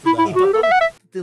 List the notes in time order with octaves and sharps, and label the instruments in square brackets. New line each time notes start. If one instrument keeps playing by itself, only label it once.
[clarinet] E4
E4
F#4
G4
A4
E5
F#5
E5